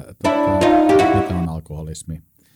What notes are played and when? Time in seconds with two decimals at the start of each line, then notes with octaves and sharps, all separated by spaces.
0.24 D4 E4
0.61 D#4 F4
0.89 G4
0.99 E4 F#4